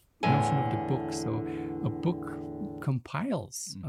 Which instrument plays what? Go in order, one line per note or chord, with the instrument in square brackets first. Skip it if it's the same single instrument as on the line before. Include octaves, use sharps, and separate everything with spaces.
[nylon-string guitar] E2 A2 D3 G#5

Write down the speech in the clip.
notion of the book. So a book compiles mm.